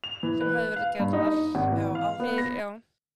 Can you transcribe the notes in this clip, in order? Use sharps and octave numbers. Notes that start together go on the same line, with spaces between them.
F7
E3
B4
F5
G2
D#4
G#1
E3
F5
B3
A#6